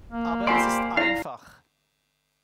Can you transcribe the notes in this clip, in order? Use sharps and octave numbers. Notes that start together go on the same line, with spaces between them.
A#3
F4 G4 C5 D5 G#5 C6
E4 D5 F5 A#5